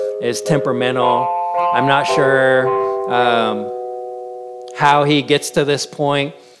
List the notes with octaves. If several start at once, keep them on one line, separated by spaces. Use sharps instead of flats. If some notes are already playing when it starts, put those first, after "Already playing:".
Already playing: G#4 C5 D#5
G#4 C5 D#5
C5 F5 A5 C6
C5 F5 A5 C6
G4 B4 E5 G5 C6
G4 B4 E5 G5 C6
F#4 B4 D#5 F#5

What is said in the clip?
is temperamental. I'm not sure um, how he gets to this point